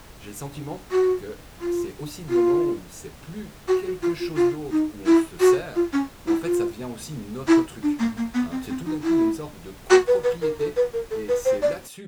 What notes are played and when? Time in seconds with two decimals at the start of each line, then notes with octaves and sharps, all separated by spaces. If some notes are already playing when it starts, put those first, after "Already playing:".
0.92 F#4
1.61 F4
2.29 F4
3.68 F#4
3.85 F#4
4.02 F4
4.20 F4
4.36 F4
4.71 D#4
5.06 E4
5.40 F#4
5.76 F4
5.93 C#4
6.27 E4
6.45 F4
7.48 E4
7.83 D4
7.99 A#3
8.17 A#3
8.34 B3
8.52 C4
8.69 C4
8.86 D#4
9.03 E4
9.90 F#4
10.07 B4
10.24 B4
10.42 A#4
10.59 A4
10.76 B4
10.93 A#4
11.11 A4
11.28 B4
11.45 C5
11.62 D5